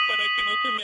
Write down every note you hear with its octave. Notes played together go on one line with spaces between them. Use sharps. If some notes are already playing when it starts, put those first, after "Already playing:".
Already playing: D#6 B6 D#7 F#7